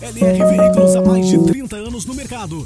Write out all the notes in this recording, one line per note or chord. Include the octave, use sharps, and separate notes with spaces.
F#3 C#5
D#5
F#3
D#5
F#3 C#5
F#3
E3